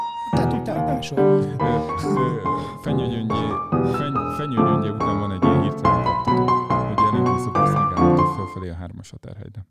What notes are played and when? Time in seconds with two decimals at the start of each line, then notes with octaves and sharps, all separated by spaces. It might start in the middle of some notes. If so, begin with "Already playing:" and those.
Already playing: A#5
0.33 E2 B2
0.75 D#2
1.17 D3 G3
1.60 D#2 B5
1.89 C#6
2.03 D3 G3
2.17 C6
2.44 E1 C6
2.88 E2 B2 G3
3.30 E1 C#6
3.51 D6
3.72 E2 B2 G3 D#6
3.94 E6
4.15 E1 D#6
4.57 D2 C#3 F3 A3 D6
5.00 E1 C#6
5.42 D2 C#3 F3 A3 C#6
5.84 B1 C6
6.06 B5
6.27 B2 B5
6.31 F#3
6.48 C6
6.70 B1 C6
6.98 C6
7.13 B2 F#3
7.26 C#6
7.55 G1 D6
7.76 D6
7.97 F2 D3 F3 C#6
8.19 C6